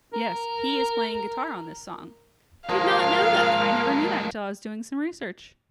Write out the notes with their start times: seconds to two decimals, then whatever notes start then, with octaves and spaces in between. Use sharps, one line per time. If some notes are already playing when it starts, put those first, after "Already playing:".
0.14 A#4
2.69 F3 G#3 A#3 A#4 F5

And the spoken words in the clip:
Yes, he is playing guitar on this song. Did not know that. I never knew that until I was doing some research.